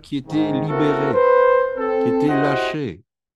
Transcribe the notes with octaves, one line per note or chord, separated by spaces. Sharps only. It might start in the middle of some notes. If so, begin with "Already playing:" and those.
G#2 D#3
A#3 C4 E4 F#4 A4 A#4
B4 C5
C4 A4
E4 F#4 G4 C5 D#5 F#5